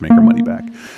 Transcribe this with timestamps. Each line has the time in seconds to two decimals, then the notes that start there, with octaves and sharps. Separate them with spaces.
0.10 A#3
0.21 A3
0.27 A#3